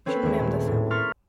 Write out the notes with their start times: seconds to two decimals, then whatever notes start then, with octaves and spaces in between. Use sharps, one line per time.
0.06 C4 C#4 A4 B4
0.23 D#2 G#3
0.39 A#2 A3
0.67 A2
0.90 A#4 C6 C#6 F6 A6 B6